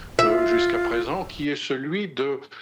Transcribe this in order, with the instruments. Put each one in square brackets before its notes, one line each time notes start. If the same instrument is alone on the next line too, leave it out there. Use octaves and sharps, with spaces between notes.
[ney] F4 [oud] E5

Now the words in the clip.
euh, jusqu'à présent, qui est celui de